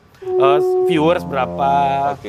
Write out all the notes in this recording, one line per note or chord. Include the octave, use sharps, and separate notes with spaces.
F#4
F2